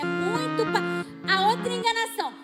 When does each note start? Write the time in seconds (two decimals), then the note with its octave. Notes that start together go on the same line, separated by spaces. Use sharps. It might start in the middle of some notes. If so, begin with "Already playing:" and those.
0.02 F3 F4
0.35 D#3 D#4
0.67 F3 F4
1.24 F3
1.33 F#3
1.49 F3
1.59 G#3
1.65 F#3